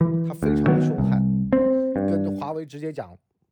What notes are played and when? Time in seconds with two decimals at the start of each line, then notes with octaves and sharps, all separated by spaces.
0.01 E3
0.43 D2
0.67 D#3 F#3 B3
0.98 C2
1.53 C4
1.96 G2